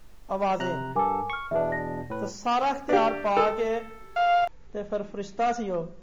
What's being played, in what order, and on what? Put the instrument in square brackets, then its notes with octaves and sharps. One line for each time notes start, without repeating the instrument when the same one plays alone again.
[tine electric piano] C3 A#5 F#6
[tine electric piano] G2 A4 [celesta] A#4 G#5 D6
[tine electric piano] C#6 [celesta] F6 C#7
[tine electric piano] E2 B2 D4 [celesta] B4 E5
[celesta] A#6
[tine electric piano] A2 B4
[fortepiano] D4 G4
A4
[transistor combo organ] F5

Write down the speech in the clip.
आवाज़ें। तो सारा इख्तियार पा के ते फिर फरिश्ता सी वो